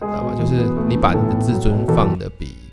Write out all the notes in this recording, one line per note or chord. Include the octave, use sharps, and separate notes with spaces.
G#3 G#4
B2
E2
B3
A3
E3
A2 A4
A2
F#3
B2
E2 A4